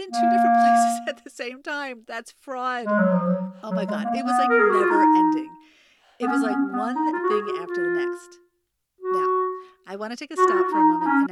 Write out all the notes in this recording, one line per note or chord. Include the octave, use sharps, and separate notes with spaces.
A#3
G#3
F#3
F3
F#3
F#3
G#3
A#3
B3
A#4
G#4
F#4
F4
D#4
B3
C#4
B3
C#4
B3
D#4
F4
F#4
G#4
F#4
F4
F#4
F#4
F4
F#4
D#4
D#4
C#4